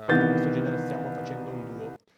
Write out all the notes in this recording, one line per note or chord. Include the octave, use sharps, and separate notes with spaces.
C2 D#3 E3 B3 G6 A6